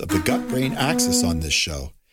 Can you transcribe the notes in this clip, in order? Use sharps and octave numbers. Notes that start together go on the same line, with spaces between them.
D#4
B3
A#3
B3
A#3
C#4
B3